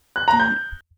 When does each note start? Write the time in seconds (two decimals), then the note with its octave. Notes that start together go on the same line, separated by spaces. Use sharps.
0.16 F#6
0.28 A#5
0.40 G6